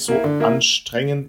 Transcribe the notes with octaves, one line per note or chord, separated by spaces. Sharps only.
A#3 E4
D3
A#3 E4